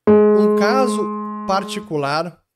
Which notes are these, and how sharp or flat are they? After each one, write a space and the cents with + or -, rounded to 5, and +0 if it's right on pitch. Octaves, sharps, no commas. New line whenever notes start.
G#3 +20